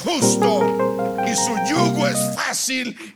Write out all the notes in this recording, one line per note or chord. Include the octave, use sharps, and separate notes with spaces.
A#2 G3 C4 A#4
G#4
A#4
C5
F5
G5
A#5
G5
C3 G3 A#3 F5
D#5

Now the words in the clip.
justo y su yugo es fácil